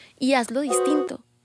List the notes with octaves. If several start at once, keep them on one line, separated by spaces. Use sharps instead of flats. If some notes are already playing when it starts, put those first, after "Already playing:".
F#4 B4 C5 D#6